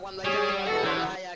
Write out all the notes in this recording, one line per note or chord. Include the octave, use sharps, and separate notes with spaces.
G3 G#4 C#5
E2 B2 F#4 A4
E3 D4 C5 C#5
B3